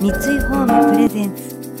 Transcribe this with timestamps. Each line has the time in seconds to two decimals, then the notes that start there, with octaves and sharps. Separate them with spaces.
0.08 A3 C#5
0.23 C#5
0.38 A3 C#5
0.53 G3 A4
0.68 A#3 D4
0.78 C#4
0.89 D4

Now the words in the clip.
三井ホーム presents